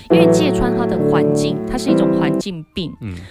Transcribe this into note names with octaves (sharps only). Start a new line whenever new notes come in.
A2 E3 F#3 A3
D3
E3 G3 C4